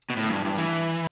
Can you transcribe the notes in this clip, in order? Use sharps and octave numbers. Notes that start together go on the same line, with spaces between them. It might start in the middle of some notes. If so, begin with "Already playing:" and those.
B2
A2
G2
G2
E3